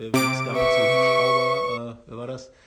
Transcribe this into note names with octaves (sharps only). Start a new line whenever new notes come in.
C3 D6 D7
B4 E5 C#6